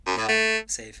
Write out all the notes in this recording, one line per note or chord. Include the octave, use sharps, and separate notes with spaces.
F#2
A2
A3